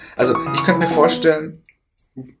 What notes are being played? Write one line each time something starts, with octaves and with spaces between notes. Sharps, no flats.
E3 D#6
C#6
C#3 D#6
C#6
E3 B5
G#5
B3 G#5
F#5